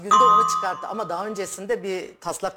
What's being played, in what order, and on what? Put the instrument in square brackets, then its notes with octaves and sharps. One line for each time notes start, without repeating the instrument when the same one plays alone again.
[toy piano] C6 D6 D#6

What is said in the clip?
günde onu çıkarttı ama daha öncesinde bir taslak